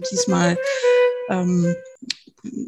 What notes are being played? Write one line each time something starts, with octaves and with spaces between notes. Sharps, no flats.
C5
B4
C5
C#5
C5
C#5
C5
B4
C5